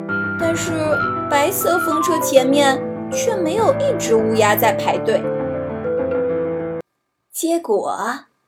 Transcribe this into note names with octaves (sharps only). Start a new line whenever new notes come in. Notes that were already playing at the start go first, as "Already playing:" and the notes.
Already playing: E3 G3
G2 F6
G2
A1
E3
A1
G2
F6
B2 E6
E4
B3
B2
B2 E6
F6
E4 E6
E4 D6
C6
B2 B5
D4 C5
E3 B4
A2
A2
A2
A2
A2 C5
G3
E3
A1
A2 D5
E3
A2
A1
A2
A2
D3 D5
D3
D3
A3
D3 C5
F2
D4
A3
E3 B4
F2 C5
F2 B4
E3
E3
E3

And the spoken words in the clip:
但是白色风车前面。却没有一只乌鸦在排队。结果，